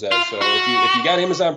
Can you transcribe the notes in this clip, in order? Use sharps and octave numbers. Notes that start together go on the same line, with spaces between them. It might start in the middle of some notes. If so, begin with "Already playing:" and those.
F4
F#4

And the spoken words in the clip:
that. So if you if you got Amazon